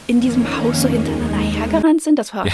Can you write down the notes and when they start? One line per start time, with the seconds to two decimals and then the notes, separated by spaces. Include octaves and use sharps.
0.12 F2 D#3 A#3 C#4
0.94 D#2 D#3 G#3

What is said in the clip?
in diesem Haus so hintereinander hergerannt sind, das war auch ja.